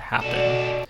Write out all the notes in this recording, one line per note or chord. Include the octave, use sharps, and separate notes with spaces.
B2 F#4 A4 D5